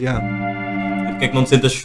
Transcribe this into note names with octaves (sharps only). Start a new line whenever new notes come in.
A#2 G3 G#3 D4 F5